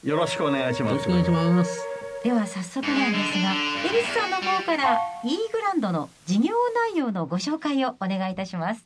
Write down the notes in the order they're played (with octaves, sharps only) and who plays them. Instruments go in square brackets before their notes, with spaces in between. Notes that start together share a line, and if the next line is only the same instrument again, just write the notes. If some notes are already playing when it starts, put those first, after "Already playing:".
[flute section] A#4 C#5
[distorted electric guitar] G#2
G#3
D3
D4
D3
G2
A2
E2
F#4
G3
[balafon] F5 F#5 A5 C#6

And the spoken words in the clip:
よろしくお願いします。よろしくお願いします。では早速なんですが江口さんの方からイーグランドの事業内容のご紹介をお願いいたします。